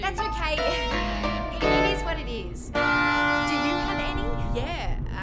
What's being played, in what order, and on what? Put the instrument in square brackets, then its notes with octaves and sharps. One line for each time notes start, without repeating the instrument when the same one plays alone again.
[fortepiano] A5 D#6
[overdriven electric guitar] A#4 [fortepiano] B4 E5 [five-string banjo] F5
[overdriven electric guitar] G#2 [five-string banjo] F4 C#5
[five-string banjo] E4 F4 D5
[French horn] D3 [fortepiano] E3 F#3 [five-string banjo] F#4 D#5 [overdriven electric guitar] A4
[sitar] A#2 [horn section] D4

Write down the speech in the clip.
that's okay. it, it is what it is. Do you have any? Yeah,